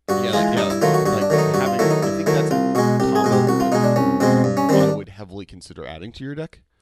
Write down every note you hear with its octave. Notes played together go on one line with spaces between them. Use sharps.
G2 F#4
E3 G#3 F4
G2 D#4
E4
D#3 F#3 A3 F4
F#4
G2 F#4
D4
D#3 F#3 A3
D#4
G2 F#4
F4
D#3 F#3 A3 E4
D#4
G2 E4
D#3 F#3 A3 E4
C2 F4
B2 G#3 F#4
C2 G4
G#4
B2 G#3
G4
C2 F#4
F4
B2 G#3 D#4
D4
C2 C#4
B2 G#3 C4
G2
C#4
D#3 G3 C4
D4